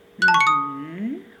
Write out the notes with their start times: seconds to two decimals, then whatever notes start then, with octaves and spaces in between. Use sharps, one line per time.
0.22 F#6
0.28 A5
0.34 C#6
0.41 C#7
0.47 D#6